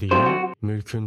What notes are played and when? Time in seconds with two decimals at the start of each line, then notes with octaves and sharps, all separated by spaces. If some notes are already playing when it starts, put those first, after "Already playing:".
0.11 D3 F#3 C4 C5
0.26 F#4